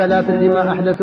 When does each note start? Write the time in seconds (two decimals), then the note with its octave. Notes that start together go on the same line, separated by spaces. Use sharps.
0.08 D#2
0.28 F#3
0.47 F#3
0.68 F#3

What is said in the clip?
لا ترجي ما أحدث